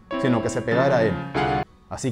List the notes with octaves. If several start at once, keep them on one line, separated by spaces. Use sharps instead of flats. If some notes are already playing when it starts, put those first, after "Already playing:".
C4 E4 C#5
C#3 F3 A6
C2 D3 F4 G#4 F5 F#5